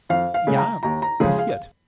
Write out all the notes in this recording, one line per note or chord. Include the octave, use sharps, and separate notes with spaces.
F2 F5
F5
C#3 G#3
A#5
D#2 A#5
A#5
C#3 F3 G#3 G#4
F5